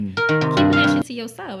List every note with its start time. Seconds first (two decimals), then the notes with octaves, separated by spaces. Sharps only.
0.17 A#4
0.29 D#3
0.41 C3
0.57 G2
0.73 F5
0.84 G2